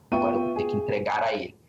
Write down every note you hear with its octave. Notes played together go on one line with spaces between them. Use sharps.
B3 F4 E5 G5 C#6 D#7
G#4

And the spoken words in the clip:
Agora eu vou ter que entregar a ele.